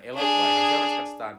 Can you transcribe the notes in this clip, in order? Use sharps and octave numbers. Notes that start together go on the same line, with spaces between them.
D4 G#4